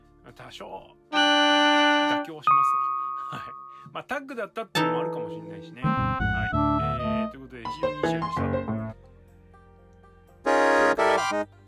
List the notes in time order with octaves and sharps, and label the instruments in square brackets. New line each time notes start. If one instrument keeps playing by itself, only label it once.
[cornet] D4 [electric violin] G5 F#6
[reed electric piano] C#6 D#6
[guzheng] E3 D#4 A4 A5
[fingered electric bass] D#3 F#3 A3 [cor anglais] C4
[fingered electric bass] D2 G2 B2
[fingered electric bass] A1 F2 G#2 [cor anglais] F#5
[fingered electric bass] D2 A2 [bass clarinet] D4 [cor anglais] E5
[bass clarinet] D3
[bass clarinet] A3 [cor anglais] D#5
[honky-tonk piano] B5
C5
E3
C6
F#1
C5
A2
[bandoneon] C#4 D#4 F4 G#4 A#4 C#5
E4 G4 A4 A#4 D5 E5
G5 B5 C6 D6 F6
G#3 D#4